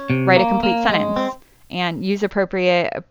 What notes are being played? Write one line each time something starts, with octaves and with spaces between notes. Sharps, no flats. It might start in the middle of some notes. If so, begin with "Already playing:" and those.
Already playing: C#4
C3
A#3
A#3
G#3
C4